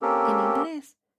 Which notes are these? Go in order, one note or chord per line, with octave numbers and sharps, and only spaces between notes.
A#3 C4 C#4 G4 A4 A#4